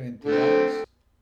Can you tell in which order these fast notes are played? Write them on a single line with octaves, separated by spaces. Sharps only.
D3 A3 C4